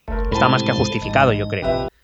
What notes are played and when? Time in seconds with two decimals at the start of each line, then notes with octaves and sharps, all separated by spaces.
0.08 F#1 C2 A3 A#4
0.32 A2 C3 G#3 A4 C5 A5 B5
1.01 A1 G#2 D#5
1.62 A#1 F2 C3 G4 B4 E5